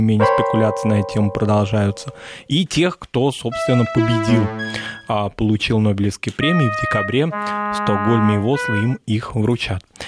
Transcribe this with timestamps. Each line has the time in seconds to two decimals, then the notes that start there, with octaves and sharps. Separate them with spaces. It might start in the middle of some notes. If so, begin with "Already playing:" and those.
0.20 A#4 C5 C#5 G5 B5 C6
3.51 E5
3.97 E4
4.28 A2
4.59 G#6
6.41 D#5
7.31 G#3
8.54 B4